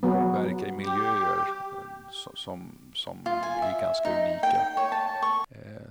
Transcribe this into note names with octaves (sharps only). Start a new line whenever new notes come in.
F#3 B3
G4
F4
G#5
E5
D#4
G5
C#5
A5
C#6